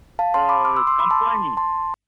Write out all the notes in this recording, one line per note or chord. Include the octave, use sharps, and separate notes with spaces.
F5 A5
A5 C6
B5 D6
D6 F6
C6 E6
C6 E6
B5 D6
A5 C6
A5 C6